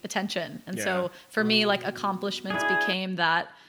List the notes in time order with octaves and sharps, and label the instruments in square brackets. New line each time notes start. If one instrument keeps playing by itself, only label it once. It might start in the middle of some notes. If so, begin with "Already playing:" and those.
[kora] B2
[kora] D4 E4 [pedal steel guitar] G#4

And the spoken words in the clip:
attention and yeah. so for me like accomplishments became that